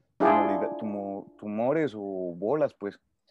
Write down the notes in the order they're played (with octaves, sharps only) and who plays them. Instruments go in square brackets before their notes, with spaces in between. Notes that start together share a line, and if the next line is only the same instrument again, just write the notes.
[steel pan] D4 E4 F4 G#4 D5 G5